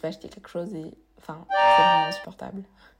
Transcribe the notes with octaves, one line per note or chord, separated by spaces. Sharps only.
D5 G5 A#5